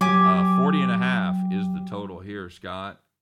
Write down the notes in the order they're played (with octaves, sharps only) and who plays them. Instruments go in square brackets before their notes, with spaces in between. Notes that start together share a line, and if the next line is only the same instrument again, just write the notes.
[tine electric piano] F#3 [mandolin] G4 G#5 D6